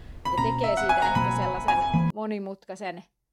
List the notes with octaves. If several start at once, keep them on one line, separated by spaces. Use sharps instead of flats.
B5
B2 A#3 C#4 A#5
E5
F#5
G#5
A#5
B2 F#3 A#3 B5
B5
G#5
E3 A#3 B5